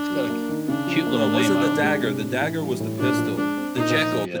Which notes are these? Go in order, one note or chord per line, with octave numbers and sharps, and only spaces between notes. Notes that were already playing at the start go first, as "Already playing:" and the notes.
Already playing: D4
F#3
A#3
D#3
C#3 D4
F3
A#3
D#4
C3
D#3
G#3
C3
A2
E3
G3
A2
A#2 D4
F3
G#3 D4
C4
A#2 D#4
F3